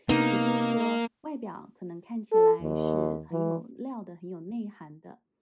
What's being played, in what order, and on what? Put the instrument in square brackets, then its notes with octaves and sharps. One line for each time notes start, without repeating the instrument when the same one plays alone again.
[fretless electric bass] C3 B3 [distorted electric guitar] A#3 [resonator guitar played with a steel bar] D#4
[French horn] A4
D#2
E3